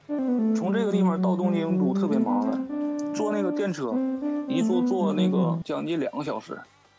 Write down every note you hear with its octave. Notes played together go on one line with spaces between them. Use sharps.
D4
C4
B3
A3
G3
F#3
F#3
G3
F#3
G3
A3
B3
C4
D4
B3
C4
D4
C4
A3
B3
G3
F#3
F#3
E3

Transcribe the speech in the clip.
从这个地方到东京都特别麻烦，坐那个电车，一坐坐那个将近两个小时，